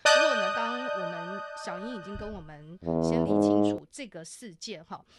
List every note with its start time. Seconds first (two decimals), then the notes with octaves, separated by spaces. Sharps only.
0.05 D5 D#5 A5 D#6 F#6 G6
2.84 E2
3.27 G#2